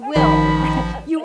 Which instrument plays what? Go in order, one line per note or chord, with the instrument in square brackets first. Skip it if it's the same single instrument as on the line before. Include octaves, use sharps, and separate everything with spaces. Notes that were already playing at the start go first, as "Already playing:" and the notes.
[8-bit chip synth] A1 F3 [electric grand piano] D#3 [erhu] B5